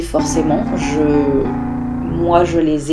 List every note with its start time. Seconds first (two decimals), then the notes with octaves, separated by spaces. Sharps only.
0.18 F2 D3 C4 D4
0.29 D4
0.34 B3 C#4
0.50 A#3 C4
0.66 A#3 C4
0.81 F2 D3 B3 C#4
1.14 C4 D4
1.44 E2 C#3 B3 C#4
2.08 E2 C#3